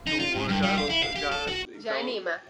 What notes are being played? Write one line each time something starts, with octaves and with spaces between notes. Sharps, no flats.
D#4
F4
G#2
G2
G3
F5
E4
F5
G4
A4
F#4